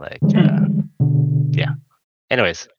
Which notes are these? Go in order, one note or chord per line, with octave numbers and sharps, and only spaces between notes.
D3 E3 G3 G#3
B2 D3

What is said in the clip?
like Hmm. uh, yeah. Anyways,